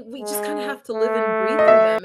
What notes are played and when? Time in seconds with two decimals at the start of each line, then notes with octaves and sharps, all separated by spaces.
0.20 G#3
0.93 A3
1.59 D#5
1.68 E5